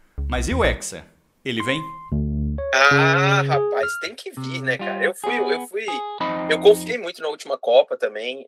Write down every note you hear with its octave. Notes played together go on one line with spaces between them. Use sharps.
C#2
B1
E2
A#1
C6
D2
C#5
C#3
G#4
F6
C3
G3 F4
B3 G#4
G#4
F2 C4 D#4 D#5 B5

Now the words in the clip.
Mas e o Hexa? Ele vem? Ah, rapaz, tem que vir, né, cara? Eu fui, eu fui, eu confiei muito na última Copa também.